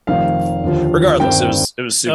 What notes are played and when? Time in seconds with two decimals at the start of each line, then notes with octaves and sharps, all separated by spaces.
0.07 F1 F2 D#3 F5
0.64 D#2 D3 F3
1.20 G2 D#3 G3 C4 G5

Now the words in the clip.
regardless, it was it was super.